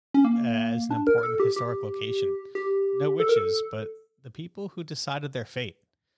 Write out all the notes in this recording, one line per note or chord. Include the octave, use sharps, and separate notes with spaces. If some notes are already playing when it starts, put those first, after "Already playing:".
C#4
A#3
D4
A#4
A#4
A4
G4
G4
G4
A4
A#4
A4